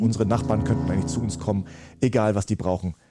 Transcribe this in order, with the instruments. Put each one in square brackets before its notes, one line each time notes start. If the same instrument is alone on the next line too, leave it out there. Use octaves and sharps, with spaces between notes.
[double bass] E2 C#3